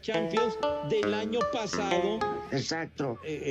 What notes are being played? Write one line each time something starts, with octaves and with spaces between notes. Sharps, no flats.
E3
A4
D4
G#2
D5
F2
F3
G#4